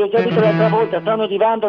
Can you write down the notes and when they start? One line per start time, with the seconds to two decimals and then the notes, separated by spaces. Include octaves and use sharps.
0.18 F#3
0.31 E3
0.38 F3
0.43 E3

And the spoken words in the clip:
ho già detto l'altra volta, stanno arrivando